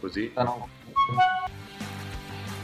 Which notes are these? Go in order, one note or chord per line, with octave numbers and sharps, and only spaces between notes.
C#6
F#5